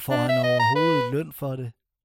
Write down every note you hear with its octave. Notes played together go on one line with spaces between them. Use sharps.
D4
E5
D#5
A#5
B4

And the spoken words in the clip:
får han overhovedet løn for det.